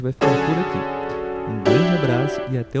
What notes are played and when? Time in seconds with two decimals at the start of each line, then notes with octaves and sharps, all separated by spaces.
0.21 D3 F#3 C#4 F#4 G#4 A4
1.65 F#3 D4 E4 G4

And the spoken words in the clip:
vai ficar por aqui. Um grande abraço e até